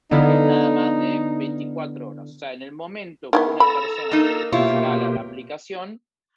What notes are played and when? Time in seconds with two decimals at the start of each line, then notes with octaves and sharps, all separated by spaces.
0.11 D3 B3 D#4 E4 F5
3.33 D#3 E3 B3
3.60 A4 A#5 B5 E6
4.11 A#3 D#4
4.52 B2 A#3 E4 F4 G4 C#5